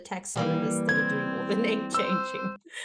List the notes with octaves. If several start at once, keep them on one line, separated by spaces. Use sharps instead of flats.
E3 G3 A#3
C4 G#6
C5 E6